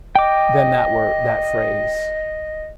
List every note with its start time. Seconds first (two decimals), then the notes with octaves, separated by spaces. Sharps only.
0.15 D#5 G5 D6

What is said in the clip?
than that word, that phrase.